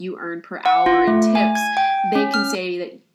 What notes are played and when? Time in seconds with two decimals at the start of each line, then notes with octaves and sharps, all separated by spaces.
0.66 F#5
0.86 F4
1.07 A3
1.35 G#5
1.55 G#6
1.77 G5
2.15 C#4
2.34 F6